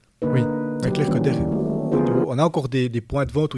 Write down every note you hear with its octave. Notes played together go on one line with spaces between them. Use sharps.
D3 A#3 D#4 B4
F#3 G4
D#3 E3 G3 A#3 C#4
A3
F3 B3 F4 G#4 A#4 C5